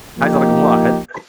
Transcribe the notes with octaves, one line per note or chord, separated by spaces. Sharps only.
F3 A#3 D#4 G4